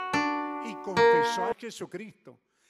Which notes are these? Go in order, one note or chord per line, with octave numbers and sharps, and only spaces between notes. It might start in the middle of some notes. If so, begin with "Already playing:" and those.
Already playing: F#4
D4
A#3